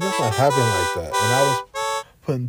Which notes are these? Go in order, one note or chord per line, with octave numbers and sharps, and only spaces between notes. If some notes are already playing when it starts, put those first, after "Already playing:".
Already playing: A4 C#5
E4
F#4
G4
A4
G4 B4
G4 B4
A4 C#5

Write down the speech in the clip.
not gonna happen like that. And I was putting